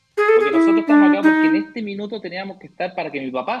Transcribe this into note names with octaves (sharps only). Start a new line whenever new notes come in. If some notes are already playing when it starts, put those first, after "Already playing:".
G#4
A4
G#4
E4
D4
D#4